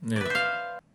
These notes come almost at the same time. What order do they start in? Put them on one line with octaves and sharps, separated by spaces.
D5 B4 E5 C5 F5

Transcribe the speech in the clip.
Evet.